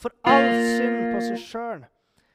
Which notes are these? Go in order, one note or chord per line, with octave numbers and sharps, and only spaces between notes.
A#3 F4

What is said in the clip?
for all synd på seg sjøl,